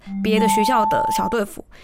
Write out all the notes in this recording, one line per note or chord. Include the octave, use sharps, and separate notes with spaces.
G3
A5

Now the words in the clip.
别的学校的小队服